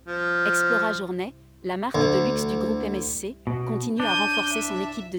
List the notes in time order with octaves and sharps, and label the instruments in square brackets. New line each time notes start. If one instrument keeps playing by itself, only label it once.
[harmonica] F3
[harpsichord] D2
[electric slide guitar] B2
[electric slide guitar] D4 [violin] G6 D#7
[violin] E5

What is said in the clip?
Explora Journée, la marque de luxe du groupe MSC, continue à renforcer son équipe de